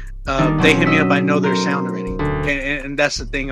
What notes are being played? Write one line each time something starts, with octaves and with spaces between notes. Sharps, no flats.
D#3 G3 D4 D#4
B2 F#3 C4 C#4
D#5 E6 B6
A#4 C5
D2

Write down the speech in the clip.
uh, they hit me up, I know their sound already, and, and, that's the thing